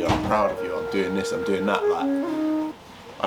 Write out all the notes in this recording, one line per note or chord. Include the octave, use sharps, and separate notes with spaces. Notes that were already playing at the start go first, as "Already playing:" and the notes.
Already playing: D#4
C5
C#5
A#4
A#4
G#4
C#4
F4
D#4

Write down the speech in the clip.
you, I'm proud of you, I'm doing this, I'm doing that, like, I